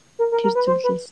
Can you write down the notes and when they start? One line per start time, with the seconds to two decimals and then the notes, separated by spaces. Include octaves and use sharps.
0.19 A#4
0.32 A#4
0.43 A#4
0.55 B4
0.67 C5
0.84 B4